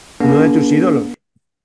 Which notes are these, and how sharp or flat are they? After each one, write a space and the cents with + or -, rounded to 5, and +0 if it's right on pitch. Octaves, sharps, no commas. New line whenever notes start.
A#3 +40 D4 -45 G#4 +10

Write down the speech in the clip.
Uno de tus ídolos.